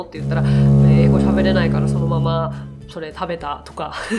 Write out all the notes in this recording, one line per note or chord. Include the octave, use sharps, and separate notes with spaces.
C#2 C#3